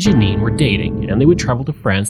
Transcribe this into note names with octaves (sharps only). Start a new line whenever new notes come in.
D1 C2 G#2 A3